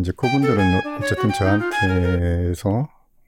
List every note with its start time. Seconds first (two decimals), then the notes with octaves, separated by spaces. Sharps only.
0.23 G5
0.42 A4
0.58 G#5
0.84 D4
1.01 C#5
1.16 F#4
1.29 G5
1.44 D#4
1.59 F4
1.72 G#5
1.88 A#4
2.03 A#4